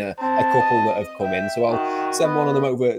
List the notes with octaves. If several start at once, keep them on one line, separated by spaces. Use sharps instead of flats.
C4 A5
D#5
E5 G5
D#3 F#4
B3 D#5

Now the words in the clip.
a, a couple that have come in, so I'll send one of them over